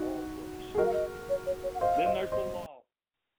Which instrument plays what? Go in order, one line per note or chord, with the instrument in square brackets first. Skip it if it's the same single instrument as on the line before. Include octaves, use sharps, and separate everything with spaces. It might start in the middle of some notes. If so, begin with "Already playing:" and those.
Already playing: [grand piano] D#4 F#4
G#4
[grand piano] F#4 A#4 [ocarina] D#5
[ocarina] F5
D#5
C#5
C#5
C#5
F#5
[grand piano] C5 D#5 [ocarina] F5
[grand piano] C5 D#5
C5 D#5